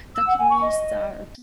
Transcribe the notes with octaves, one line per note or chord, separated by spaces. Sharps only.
E6
F#5
G#5
C#6
D#5